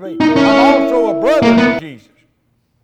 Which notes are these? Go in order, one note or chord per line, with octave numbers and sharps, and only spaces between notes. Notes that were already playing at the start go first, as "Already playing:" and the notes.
E4
D#4
A#4 E5
C#4
E4
A#4 E5
E4
A#4 E5
A#3 E4
B3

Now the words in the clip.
be. I'm also a brother to Jesus.